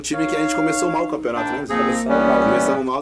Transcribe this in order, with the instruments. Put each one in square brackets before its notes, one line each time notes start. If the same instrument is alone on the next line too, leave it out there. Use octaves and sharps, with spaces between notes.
[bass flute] D#4 [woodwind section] C#5 F5
[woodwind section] D#2 D4 G5
[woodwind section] F3 C4 D#4 [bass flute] A#3 [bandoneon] G#4
[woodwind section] E3 B3 [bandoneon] G3 C#4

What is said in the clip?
time que a gente começou mal o campeonato, né? Começamos mal. Começamos mal,